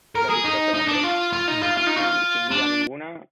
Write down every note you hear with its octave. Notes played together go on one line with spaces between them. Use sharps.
A#4
G#4
D#4
D#4
D4
F4
F4
D#4
F4
F4
D#4
F4
D4